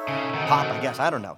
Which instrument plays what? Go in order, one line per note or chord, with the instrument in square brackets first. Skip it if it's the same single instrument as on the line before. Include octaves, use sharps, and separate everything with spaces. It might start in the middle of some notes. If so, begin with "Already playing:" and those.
Already playing: [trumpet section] D#4 A4 C#5 E5
[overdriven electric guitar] C#3
[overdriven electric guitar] D#3 [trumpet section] C4 F#4 A4 D#5 F#5
[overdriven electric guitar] C#3
D#3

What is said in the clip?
pop, I guess. I don't know.